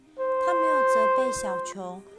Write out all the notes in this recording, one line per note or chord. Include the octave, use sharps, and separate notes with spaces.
C5